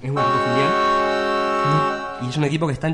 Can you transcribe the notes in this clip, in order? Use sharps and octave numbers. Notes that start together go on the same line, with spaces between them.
G#3 C#4 F#4 G5 E6